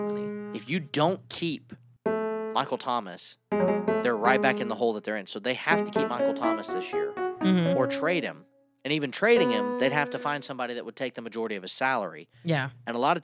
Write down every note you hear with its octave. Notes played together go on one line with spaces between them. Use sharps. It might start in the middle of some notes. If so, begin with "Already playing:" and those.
Already playing: G#3
A3
G#3
F#3
G#3
A3
G#3
G#3
A3
C#4
E4
F#4
G#4
F#4
D#4
C#4
B3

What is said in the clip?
money. if you don't keep Michael Thomas, they're right back in the hole that they're in. So they have to keep Michael Thomas this year Mm-hmm. or trade him. And even trading him, they'd have to find somebody that would take the majority of his salary. Yeah, And a lot of